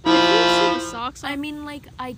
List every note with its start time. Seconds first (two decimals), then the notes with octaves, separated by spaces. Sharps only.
0.06 F3 E4 B5